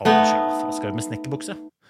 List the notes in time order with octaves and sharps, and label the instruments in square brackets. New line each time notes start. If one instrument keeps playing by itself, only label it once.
[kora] A3 B3 D#4